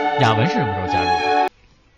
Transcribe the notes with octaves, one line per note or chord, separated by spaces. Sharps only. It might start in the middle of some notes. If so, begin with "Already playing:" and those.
Already playing: D4 A4 F#5
D4 F#4 A4 G#5